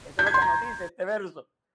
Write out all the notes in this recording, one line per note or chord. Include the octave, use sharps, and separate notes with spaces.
G6
G#6
C6
A#5